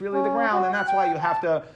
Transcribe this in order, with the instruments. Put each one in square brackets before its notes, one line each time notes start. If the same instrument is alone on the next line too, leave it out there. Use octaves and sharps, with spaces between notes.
[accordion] C#4
F#4
F#6
G5
A5